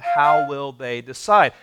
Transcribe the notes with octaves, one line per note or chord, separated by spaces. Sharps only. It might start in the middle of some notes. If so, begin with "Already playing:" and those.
F5
F5